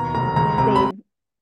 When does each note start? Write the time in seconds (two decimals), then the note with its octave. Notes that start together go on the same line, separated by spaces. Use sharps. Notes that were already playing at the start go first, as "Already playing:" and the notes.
Already playing: D#2 B2 A#5
0.15 F1 A#5
0.36 C#2 A#5
0.58 C3 A#5
0.76 B5